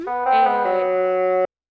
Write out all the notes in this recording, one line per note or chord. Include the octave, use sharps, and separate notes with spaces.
B3
C4
B3
F#3